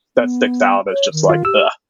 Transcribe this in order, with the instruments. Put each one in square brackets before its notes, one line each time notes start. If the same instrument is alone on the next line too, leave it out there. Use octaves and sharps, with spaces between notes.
[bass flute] B3
C#5
D#3
[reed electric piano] F4
[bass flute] G4 [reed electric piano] E6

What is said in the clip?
that sticks out as just like ugh,